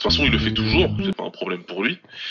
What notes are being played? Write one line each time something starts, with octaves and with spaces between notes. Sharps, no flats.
E2
D2
A2
A2
D#2
G#2
G3